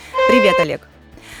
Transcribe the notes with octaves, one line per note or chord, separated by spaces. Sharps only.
C5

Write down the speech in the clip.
Привет, Олег.